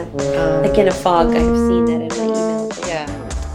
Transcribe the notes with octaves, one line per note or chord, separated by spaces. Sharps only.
C#3
A#3
A3